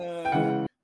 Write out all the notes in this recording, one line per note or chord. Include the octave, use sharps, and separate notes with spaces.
G5
C#3 E3 G#3 F#5